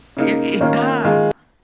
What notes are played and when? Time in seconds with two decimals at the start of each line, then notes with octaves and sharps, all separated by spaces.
0.17 C#3 A#3 D#4
0.61 D#3 A#3 C#4 F4
1.04 D#3 G#3 F4